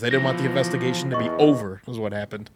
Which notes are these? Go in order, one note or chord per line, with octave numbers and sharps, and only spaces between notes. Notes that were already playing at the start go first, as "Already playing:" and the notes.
B2 E3 F3 A#6
E2 D#5 C#6